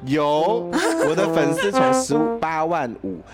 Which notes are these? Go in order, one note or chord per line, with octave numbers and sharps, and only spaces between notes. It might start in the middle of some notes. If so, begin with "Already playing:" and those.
F3
E4
E3
C4
A#3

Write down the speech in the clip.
有，我的粉丝从十八万五，